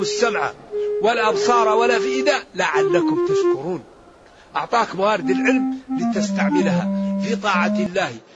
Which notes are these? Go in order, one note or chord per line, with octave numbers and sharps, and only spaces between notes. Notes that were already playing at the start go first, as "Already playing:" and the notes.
Already playing: G#4
G#4
A#4
A#4
G4
G#4
G4
G4
F4
D#4
F4
G4
F4
C4
C4
A#3
G#3
G3
G3
D4
G3
F3
G3
G3
G#3